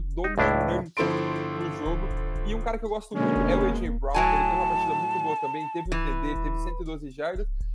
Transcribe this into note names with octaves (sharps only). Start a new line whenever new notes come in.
D#4
C#2 A2 D4 E4
G1 F3 E4 A4 C6 D7
B2 D3 G#3 A#3 C#4
A2 F#3 G#5 A5
E3